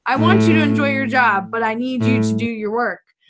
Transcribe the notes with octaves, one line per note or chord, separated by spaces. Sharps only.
A2
A2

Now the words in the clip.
I want mm-hmm. you to enjoy your job, but I need you to do your work.